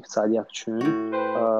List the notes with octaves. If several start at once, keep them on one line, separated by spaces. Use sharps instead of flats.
A2 F#4
B4 C5 G5